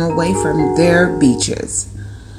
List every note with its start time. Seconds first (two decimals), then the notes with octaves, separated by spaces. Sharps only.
0.10 D4 A#4 A#5
0.35 F#4 G#4 A#4 G#5
0.59 D4 F#4 F#5
0.84 F#4 A#4
1.09 D4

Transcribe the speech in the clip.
away from their beaches.